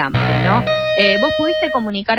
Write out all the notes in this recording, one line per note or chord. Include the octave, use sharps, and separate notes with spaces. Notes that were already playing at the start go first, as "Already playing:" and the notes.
B1
D#5